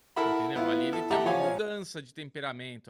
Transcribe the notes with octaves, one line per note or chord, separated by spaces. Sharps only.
E4 A4 A#4 E5 F#5 B5
B3 E4 F4
E4 A4
G4 A4 E5 F#5 A5 A#5
F3 C#5 F5 G#5